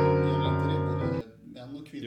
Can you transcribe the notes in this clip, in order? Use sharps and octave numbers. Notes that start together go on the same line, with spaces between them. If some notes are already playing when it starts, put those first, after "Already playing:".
Already playing: F#2 D3 F#3 A#4 C5
F#2 D3 F#3
C3 E3 B4